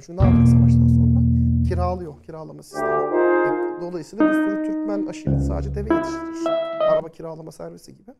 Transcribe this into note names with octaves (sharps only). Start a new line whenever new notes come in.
E2 B2 A#3
D2 G4
D#4 F4 G#4 A#4 C5
D#4
C#2
E4
E5
D#5